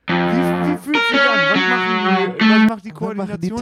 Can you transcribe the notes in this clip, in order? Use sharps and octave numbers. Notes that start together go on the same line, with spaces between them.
F2
A#4
C#4
F#3
A3